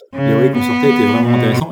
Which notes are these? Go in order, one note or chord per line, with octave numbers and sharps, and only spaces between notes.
C#3
B3
B2